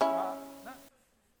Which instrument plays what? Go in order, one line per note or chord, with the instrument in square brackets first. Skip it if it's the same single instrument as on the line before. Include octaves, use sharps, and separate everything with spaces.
[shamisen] C#4 E4